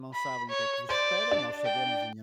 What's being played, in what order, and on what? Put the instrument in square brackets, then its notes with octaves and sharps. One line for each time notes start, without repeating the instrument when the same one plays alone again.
[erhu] B5
C#5
[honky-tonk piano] C5 [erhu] D5
[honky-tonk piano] D4
[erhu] G5